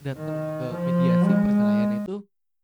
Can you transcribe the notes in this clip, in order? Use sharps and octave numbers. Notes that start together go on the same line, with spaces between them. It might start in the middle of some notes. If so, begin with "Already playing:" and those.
D#3
F3
G#3